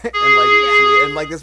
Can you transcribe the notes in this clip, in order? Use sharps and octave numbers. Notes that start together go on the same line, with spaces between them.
G#4